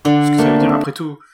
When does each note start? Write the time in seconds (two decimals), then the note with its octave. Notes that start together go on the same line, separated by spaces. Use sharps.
0.05 D3 D4
0.38 A3 A#3
0.60 C4